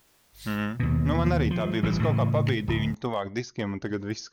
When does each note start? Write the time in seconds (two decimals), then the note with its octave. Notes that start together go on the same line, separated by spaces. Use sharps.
0.80 D#2 B2
1.51 F3
1.83 A1 A2 E3 G3
2.03 A2 C#3 E3
2.68 D1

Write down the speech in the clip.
Mm. Nu, man arī tā bija, bet kaut kā pabīdīja viņu tuvāk diskiem, un tagad viss